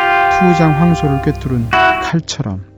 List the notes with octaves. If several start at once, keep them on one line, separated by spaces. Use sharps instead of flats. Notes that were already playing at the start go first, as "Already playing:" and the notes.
Already playing: F4 G4
E4 F#4